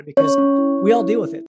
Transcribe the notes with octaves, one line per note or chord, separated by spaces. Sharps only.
C#4 C#5
C#4
E4
C#4
E4